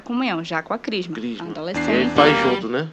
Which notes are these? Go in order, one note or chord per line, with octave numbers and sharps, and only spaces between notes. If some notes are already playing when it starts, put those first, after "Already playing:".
E2 D4 C7
G3 A#3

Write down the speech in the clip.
comunhão, já com a Crisma. Crisma. Adolescente. E aí faz junto, né?